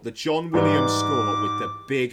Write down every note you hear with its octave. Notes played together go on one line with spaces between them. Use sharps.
G#2 E3 G3 D6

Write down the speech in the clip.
the John Williams score with the big